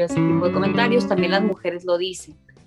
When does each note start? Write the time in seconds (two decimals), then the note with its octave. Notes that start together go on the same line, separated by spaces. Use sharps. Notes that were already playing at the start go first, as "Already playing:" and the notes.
0.10 C#4
0.17 E3
0.31 G2
0.45 F#3
0.53 D3
0.65 F#3
0.74 G3 C#4
0.97 C#4
1.18 F#3 E4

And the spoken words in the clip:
ese tipo de comentarios, también las mujeres lo dicen,